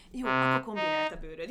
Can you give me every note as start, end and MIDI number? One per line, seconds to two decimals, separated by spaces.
0.23 0.56 48
0.75 1.07 63